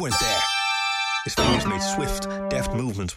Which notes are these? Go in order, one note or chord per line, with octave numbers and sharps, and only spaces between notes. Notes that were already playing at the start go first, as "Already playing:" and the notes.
G5 A5 D6 E6
G#1 D2 A3 D5 D#5 A#5
G3